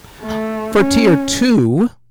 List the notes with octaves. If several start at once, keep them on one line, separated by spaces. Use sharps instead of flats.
A3
C#4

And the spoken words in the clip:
For tier two,